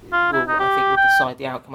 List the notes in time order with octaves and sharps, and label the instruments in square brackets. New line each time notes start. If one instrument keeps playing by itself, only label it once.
[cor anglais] F4
E4
D#4
G4
G5